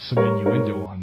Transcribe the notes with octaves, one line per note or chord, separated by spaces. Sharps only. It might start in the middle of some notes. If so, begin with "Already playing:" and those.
G3 A#4 C#5
G#2 A#4 C#5